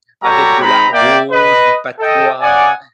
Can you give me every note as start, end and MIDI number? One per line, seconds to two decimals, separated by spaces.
0.23 0.56 55
0.23 0.56 66
0.23 0.56 67
0.23 0.56 69
0.23 0.56 73
0.23 0.56 82
0.60 0.86 56
0.60 0.86 60
0.60 0.86 63
0.60 0.86 82
0.60 0.86 83
0.92 1.18 58
0.92 1.18 74
0.92 1.18 76
0.92 1.18 79
1.31 1.75 71
1.31 1.75 75
1.99 2.29 69
1.99 2.29 75
1.99 2.29 79
2.41 2.70 74
2.41 2.70 78
2.41 2.70 80